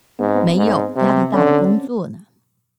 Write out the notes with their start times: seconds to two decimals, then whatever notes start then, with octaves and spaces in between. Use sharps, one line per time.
0.19 G#2 B3
0.27 C4
0.36 B3
0.58 G#2
0.96 C3 C4
1.03 B3
1.11 C4
1.34 D3 C#4